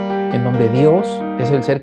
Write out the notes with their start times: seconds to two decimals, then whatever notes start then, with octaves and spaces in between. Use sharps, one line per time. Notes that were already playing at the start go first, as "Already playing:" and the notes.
Already playing: G3 A#3
0.10 G4
0.31 G4
0.54 A#3
0.75 A#3
0.99 A#3
1.20 D#4
1.42 A#3